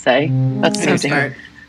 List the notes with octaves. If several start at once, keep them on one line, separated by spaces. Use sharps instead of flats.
C3
G#3